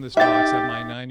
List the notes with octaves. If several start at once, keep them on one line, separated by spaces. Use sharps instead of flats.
D#4 G4 E5 G5 A6